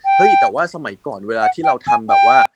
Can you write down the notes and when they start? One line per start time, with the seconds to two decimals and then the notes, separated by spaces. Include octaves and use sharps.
0.05 G5
1.42 F#5
1.64 G5
1.88 G#5
2.09 G5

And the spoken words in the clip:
เฮ้ยแต่ว่าสมัยก่อนเวลาที่เราทำแบบว่า